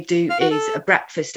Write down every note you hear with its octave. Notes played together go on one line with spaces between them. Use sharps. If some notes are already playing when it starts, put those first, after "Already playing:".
F5
F#4
A4